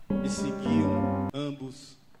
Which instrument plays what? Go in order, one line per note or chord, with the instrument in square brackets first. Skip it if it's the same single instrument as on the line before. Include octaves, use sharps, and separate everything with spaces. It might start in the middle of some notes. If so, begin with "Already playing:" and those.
[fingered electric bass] G3 [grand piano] C#4
[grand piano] G3 [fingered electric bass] G#3
[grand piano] G2 [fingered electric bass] A#3
[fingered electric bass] C#4
[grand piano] F4
[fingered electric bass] C4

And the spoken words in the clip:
e seguiam ambos